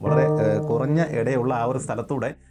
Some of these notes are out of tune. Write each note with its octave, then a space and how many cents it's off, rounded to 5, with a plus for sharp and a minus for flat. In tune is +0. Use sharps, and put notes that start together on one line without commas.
D#3 -40 D#4 +0 D5 +0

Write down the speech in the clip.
വളരെ കുറഞ്ഞ ഇടയുള്ള ആ ഒരു സ്ഥലത്തൂടെ